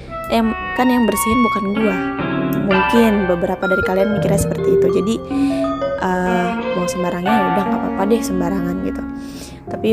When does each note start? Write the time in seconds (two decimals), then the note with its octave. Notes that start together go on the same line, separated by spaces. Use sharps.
0.10 E5
0.43 F#4
0.77 A#5
1.14 C#6
1.77 C#4 G4
2.19 D3 F#3 C4 C#4 E4
2.71 D5 F5 G5 A5 B5
2.96 C5 D5 F#5 G5
3.62 F6
3.83 A#4
4.00 D5
4.17 E3
4.38 A#4
4.58 G4
4.89 D6
5.31 C#4
5.50 E5
5.64 D#6
5.82 C#5
6.26 A#3
6.62 C5
7.26 C#4 F#5 A5 D6
7.66 A#3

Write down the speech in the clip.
yang kan yang bersihin bukan gua. Mungkin beberapa dari kalian mikirnya seperti itu. Jadi uh, buang sembarangnya ya udah nggak apa-apa deh sembarangan gitu. Tapi